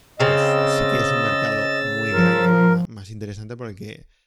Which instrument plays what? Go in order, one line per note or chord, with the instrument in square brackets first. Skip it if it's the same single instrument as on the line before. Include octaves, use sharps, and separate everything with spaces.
[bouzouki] C#3 C4 [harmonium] D#5 [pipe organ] E6 A6
[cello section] F3 [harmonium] A#4